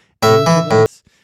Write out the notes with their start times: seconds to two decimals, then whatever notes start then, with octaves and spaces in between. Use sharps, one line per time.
0.23 A2 E5
0.46 E3
0.71 A2